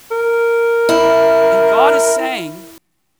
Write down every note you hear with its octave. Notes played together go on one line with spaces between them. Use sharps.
A#4
E4